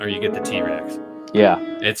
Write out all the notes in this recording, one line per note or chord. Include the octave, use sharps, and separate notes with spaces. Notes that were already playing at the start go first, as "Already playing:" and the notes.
Already playing: D#4
G#3
A3
B3
C#4
D#4
E4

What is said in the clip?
or you get the T Rex. Yeah, It's